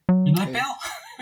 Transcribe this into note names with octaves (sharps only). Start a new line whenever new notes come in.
F#3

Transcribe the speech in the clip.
Y no hay pedo.